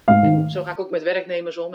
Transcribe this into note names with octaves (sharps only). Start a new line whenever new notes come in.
G#2 F5
D#3